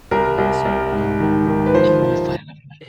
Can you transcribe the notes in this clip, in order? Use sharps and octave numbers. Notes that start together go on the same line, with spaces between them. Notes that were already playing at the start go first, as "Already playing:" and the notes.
C2 A#4
C2
C2
G#2
D#3
D#3
B4
F3 C5
F3